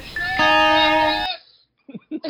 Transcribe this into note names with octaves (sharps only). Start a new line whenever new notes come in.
A6
D#4 G#5 G#6 A6